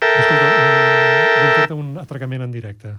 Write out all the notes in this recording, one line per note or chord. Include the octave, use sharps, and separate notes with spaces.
A4 A#4 E5 G5